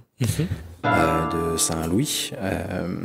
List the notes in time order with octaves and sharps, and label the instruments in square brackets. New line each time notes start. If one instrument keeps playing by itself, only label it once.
[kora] D3 D4 E4 F5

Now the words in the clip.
Mhm. euh, de Saint-Louis euh,